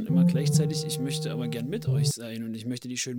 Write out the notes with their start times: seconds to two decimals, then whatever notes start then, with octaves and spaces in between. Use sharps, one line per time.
0.09 D#3
0.13 F3
0.34 D#3
0.44 D3
0.54 D#3
1.87 C3
1.96 D3